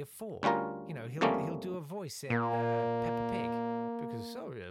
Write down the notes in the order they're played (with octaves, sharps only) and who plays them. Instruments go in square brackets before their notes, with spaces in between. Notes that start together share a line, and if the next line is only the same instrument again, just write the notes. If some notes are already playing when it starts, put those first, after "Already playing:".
[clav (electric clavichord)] D2 G3 C#4 F4 A#4
F2 G3 A3 A#3 C#4
[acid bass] A#2 [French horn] A#3